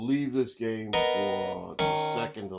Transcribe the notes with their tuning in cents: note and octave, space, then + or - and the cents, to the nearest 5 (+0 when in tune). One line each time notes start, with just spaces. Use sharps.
B3 +0 A#4 +0 D#5 -10
D#3 -20 C#4 +0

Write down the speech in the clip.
leave this game for uh, the second to